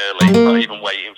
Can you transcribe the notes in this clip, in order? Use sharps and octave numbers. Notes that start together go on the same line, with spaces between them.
F#3
G3
A#3